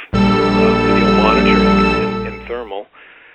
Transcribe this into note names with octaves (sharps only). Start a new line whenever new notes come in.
A#1 G3 A4 E6